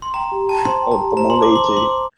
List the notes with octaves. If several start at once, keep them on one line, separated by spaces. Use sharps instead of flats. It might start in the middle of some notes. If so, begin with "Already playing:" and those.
C6
G5 A#5
G4
G5 A5
A#5
C5 C6
G5
A#5
G4
C5 A#5
C6
A5
D6
C5 C6
C5 D6
C6
C5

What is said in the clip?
Ô, toma um leite aí.